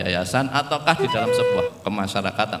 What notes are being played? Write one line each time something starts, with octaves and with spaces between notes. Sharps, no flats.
G4
B5
F5
B4